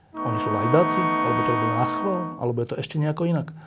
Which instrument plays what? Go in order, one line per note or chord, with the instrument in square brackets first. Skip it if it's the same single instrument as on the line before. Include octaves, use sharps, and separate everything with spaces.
[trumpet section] A3 B3 D#4 C#6